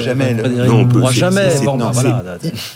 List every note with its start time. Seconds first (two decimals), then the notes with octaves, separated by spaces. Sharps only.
0.19 A#2
0.62 B2
1.44 C#3
1.86 B2